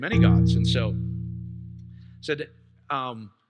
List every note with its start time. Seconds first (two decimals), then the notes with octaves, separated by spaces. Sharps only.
0.12 E2 A#2 F3